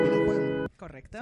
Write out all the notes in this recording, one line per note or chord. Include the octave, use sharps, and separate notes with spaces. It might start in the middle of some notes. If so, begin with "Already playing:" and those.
Already playing: C#3 E3 G#3 B4